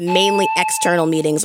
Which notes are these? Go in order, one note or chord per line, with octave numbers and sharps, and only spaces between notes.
A5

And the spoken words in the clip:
mainly external meetings,